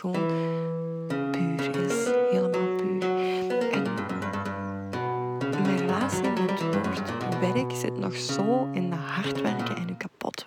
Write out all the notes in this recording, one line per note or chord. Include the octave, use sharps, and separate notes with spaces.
E3
C#3
C#3
C#3
A#3
B3
F#3
F#3
B3
A#3
C#3
A#2
G2
F#2
G2
G2
G2
B2
C#3
D3
C#3
C#3
G2
G2
F#3
G3
F#3
G3
E3
G2
F#2
G2
A#2
B2
B2
C#3
C#3
C#3
B2
A#2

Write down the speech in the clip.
gewoon puur is. Helemaal puur. En mijn relatie met het woord werk zit nog zo in de hard werken en kapot